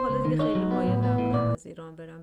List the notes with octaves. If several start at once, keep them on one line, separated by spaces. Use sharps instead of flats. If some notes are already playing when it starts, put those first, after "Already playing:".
Already playing: C5
C#2
D#3
D#4 C#5
F#3
B3
A2
B3
A2
A#2 D5